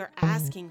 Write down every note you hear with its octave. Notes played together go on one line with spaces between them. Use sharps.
E3
D#3
C#3